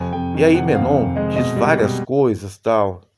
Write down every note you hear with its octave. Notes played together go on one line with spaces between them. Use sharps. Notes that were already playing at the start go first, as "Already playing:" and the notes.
Already playing: F2 C3 G#5
F2 G5
D#3
C3 F#5
F2 F5
C3
G#3 D#5
B2 D#5
G3
B2